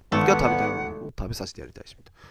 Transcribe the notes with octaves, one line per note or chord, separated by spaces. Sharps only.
G#1 A3 B3 F#5